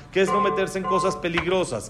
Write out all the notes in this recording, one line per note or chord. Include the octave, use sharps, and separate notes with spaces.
A4 C5 F#5 C6
A4 C5 F#5 C6